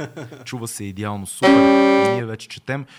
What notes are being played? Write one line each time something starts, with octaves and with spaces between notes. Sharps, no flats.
G3 C#4 C#5